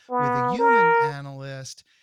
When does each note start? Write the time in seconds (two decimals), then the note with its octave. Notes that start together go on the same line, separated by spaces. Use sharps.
0.10 B3
0.59 A#4